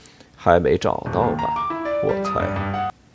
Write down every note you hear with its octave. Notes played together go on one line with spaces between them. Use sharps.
D#1
D#2
A#5
D6
E4
D5
G3
D#6
G2
G2
F#5